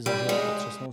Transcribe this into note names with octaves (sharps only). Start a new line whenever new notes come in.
G3
G#3